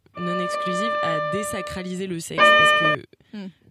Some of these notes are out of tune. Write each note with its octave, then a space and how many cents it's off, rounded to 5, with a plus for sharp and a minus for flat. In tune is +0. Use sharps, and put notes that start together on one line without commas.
D5 +20
D5 +45